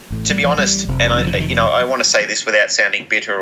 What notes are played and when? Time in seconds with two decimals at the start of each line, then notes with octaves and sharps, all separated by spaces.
0.11 A1 A2
0.30 G3
0.45 F3
0.59 G3
0.88 F1 F2 C3
1.27 F3
1.34 D3
1.40 D#3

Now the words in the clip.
to be honest, and I, you know, I want to say this without sounding bitter